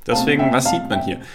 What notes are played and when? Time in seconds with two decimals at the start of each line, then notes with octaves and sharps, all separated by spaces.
0.12 B2 A3 C4 F5 A5
0.39 E5 G5
0.66 F5 A5
0.92 E5 G5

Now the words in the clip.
Deswegen, was sieht man hier?